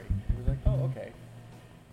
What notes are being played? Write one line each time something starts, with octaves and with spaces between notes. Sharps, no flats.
G2
A#2
C3
C3